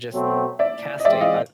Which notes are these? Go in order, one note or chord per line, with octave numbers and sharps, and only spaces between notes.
B2 F#3 A3 C4
D5 E5
D#5
E3 G#3 C4 D5 E5
D#5 F5